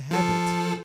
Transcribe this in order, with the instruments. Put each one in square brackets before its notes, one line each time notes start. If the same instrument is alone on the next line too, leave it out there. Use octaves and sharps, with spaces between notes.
[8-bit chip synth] F3 A4